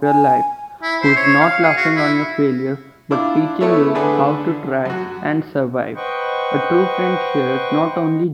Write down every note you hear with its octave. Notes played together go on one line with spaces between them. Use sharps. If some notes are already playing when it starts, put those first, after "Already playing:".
G#5
E4
C5
C#5
F5
G#4
F#4
E4
D4 E4 F4 D6
A3 B3 E4 A4 C#5 E5
D3 A3 D4 G#4 A4 B4
F#2 F#4
B4 C5 D#5 F#5 G5 C#6